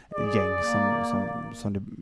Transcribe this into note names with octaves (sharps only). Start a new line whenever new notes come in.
G#4 D5
A#3